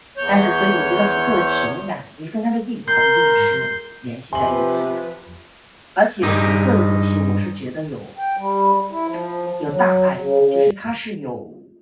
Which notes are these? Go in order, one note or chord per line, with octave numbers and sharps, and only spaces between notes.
E2 C#5 G6
A#4 C6 G6
C3 F3 B4 G#5 C6 F#7
G2 D#4
G5
G3
E4
F3
F#3
C#3
C#3